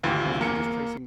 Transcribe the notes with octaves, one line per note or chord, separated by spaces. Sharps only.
G#1 D2 E3 F4 G4
C2
E2 A#3 C#7